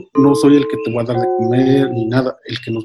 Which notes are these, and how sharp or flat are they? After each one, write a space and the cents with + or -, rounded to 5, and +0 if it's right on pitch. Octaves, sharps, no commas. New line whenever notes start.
D#4 +30 A4 +0 C6 +0
F#4 -30 C5 +35 F#5 +25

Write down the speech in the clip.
no soy el que te va a dar de comer ni nada, el que nos